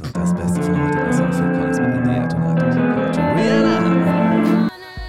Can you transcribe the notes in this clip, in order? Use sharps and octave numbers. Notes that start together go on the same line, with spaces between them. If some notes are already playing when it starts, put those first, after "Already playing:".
F2
F2
D3
D3
F2 C4
B3
F2 C4
D3
D3
B2
B2
E2
E2
B2 C4
G#3 B3
E2 C4
E2 D4
A3 E4
G#2
E4
F3
C4
G#2
D4
A3 E4
E4
F3 D4